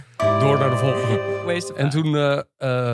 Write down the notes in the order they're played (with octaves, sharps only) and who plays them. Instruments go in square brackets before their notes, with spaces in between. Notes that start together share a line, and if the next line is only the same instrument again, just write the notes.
[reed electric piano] G#2 D6 [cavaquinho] E4 [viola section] G4 C5 D#5 [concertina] D5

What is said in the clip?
Door naar de volgende. En toen, eh,